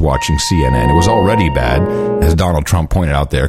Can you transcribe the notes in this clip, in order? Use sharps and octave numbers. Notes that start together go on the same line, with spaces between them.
A#5
F3 A3 B3
B1 A#2 G#3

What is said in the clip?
watching CNN. It was already bad, as Donald Trump pointed out there.